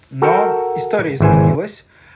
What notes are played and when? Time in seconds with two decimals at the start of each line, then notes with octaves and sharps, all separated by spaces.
0.22 F#4 A4 A#4 G5
1.20 G#1 E3 C5 G#5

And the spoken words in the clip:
Но история изменилась,